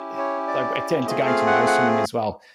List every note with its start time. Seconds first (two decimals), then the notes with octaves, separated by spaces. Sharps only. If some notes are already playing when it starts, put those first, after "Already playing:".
Already playing: C#4 E4 G4
0.18 C#5
0.48 D5
1.07 A3 C4 F4 G#4 D#5
1.27 F5
1.47 F#5
1.67 F#5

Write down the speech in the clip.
like and to going to no swimming as well.